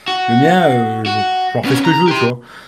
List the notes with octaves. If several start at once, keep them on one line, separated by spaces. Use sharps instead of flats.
F#4
F#4
B3 C#4
A#5
G4 C6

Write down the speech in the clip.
Le mien, euh, j'en fais ce que je veux, tu vois.